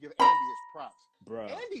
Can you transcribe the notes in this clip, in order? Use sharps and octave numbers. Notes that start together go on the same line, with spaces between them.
A#5 B5